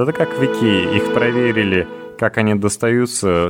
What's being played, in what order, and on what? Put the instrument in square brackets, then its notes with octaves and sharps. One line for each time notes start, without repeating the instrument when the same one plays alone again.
[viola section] E3 A3 B3 A4 B4